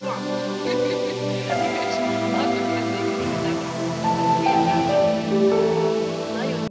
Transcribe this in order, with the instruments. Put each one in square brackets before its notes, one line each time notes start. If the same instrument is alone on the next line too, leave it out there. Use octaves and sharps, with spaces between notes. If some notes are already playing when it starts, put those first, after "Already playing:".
Already playing: [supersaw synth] B2 G3 D4 [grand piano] C5
[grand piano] B4
[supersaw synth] A2 G3 B3 E4 G4 [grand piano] F5
[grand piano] E5
F5
[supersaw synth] F2 C3 E3 A3 E4
[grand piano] A5
G5
[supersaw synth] G2 E3 A3 [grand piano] D5
[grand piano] G4
A4